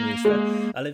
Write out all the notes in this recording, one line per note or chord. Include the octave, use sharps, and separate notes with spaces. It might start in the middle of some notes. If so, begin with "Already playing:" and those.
Already playing: A#3
G#3